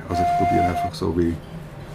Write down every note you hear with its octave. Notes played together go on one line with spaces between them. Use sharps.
F5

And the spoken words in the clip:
Also ich probiere einfach so wie